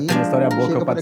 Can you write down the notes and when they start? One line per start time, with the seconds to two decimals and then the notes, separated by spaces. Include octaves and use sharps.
0.08 F3 G#3 D4
0.51 A#4